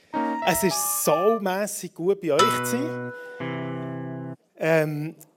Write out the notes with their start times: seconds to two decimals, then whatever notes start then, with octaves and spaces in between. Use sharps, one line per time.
0.14 A#3 C#4 D#4 A#5
0.42 E5
0.71 D5 G#5
1.05 D5
2.39 B2 B4 E6
3.40 C3 E3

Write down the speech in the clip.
Es ist so mässig gut bei euch zu sein. Ähm,